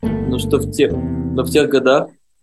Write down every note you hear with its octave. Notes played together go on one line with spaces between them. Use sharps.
G1 D#2 A3 A#3
E2 C3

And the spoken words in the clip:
Но что в тех, но в тех годах